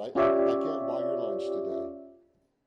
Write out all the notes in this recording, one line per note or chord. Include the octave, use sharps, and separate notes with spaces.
C#4 F4 G4 C#5 D5 E5